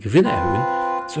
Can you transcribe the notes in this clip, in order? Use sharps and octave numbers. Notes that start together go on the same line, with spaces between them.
C4 F4 B4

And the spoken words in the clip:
Gewinne erhöhen, so